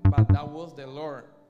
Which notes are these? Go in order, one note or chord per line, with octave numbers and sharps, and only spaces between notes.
G2
A2
G2